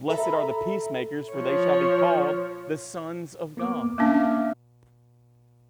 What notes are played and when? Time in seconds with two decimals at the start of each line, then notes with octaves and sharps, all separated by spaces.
0.10 A4 E5 A#5 B5
1.33 F3 C#5
3.57 A#3 B3 D6
3.98 A#3 C#4 D4 E5 F5 D6